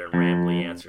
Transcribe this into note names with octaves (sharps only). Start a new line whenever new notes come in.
F2